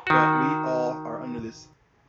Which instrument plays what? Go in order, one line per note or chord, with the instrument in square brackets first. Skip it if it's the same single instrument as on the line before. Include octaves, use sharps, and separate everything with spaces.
[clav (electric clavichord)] D#3 F#4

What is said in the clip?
but we all are under this